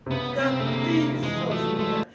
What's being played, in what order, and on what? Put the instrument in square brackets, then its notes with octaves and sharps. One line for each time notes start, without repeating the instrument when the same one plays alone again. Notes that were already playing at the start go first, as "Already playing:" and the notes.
[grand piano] C3
[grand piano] C#3 [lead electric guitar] B3
[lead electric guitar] C4
[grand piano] C3
[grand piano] C#3 [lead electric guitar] A3
[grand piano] D3 [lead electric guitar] A#3
[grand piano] D#3
F3
[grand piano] E3 [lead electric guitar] G#3
[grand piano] F3
[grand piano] F#3 [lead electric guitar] A3
[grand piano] G3
[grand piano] G#3 [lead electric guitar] A3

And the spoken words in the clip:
Как ты ждешь меня?